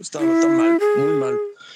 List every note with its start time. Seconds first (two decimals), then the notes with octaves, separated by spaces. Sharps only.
0.19 E4
0.80 G#4